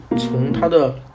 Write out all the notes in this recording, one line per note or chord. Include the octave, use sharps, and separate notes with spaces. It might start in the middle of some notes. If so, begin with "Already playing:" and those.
B2 A#3
A2 E3